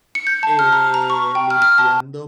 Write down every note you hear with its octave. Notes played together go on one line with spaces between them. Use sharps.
C#7
G6
A5
F6
A#5
A#5
C#6
G5
F6
F6
A5